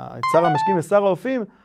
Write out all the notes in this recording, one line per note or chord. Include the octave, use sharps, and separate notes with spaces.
C6
A#5
F#5
A5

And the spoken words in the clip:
את שר המשקים ושר האופים,